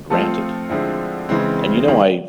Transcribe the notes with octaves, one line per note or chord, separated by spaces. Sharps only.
F3 A3 C4 F4 A4
D3 F3 G#3 C4 E4
C#3 E3 G#3 C4
D#3 G#3